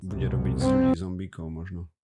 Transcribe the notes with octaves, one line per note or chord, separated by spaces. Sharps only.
C2 B2
C4